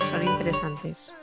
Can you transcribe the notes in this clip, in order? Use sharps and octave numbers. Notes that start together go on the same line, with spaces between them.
F#2 D3 G3 C#5
B4
C#5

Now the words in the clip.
son interesantes.